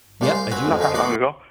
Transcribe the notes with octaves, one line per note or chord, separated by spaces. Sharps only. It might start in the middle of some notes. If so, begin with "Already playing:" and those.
C2 G3 G#3 F4 C5 C6
C5
C4 F#4 B4 G#5
F2 G#2
F2 D3 D#4 C5 D#5
A1 B3 F#4 F#5 C6 D6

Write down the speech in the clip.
Yeah, I do. Not that long ago.